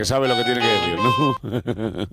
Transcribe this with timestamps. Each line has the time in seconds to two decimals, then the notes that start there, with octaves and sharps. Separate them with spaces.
0.25 F#5
0.60 G#4
0.98 C5